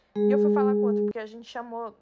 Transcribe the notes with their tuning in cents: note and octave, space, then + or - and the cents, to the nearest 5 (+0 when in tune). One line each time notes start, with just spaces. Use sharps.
G#3 -15 G#4 +0